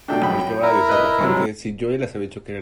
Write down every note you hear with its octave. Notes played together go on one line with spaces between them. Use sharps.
B2 A3 D4 G5
G#1 F#2 B5
E4 A#4
B4 D#5
G2 C3 F#3